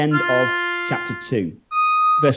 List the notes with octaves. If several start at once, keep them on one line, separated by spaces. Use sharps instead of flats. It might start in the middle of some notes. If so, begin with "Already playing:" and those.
F4
D#6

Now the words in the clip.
end of chapter two. Verse